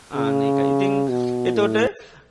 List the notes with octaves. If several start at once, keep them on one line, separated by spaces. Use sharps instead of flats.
C#3
B2
A2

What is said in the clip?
ආනකයි. ඉතිං එතෝට